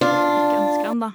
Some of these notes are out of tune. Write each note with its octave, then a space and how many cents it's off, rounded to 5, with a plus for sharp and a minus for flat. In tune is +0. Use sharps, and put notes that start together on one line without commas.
D4 +0 F4 +0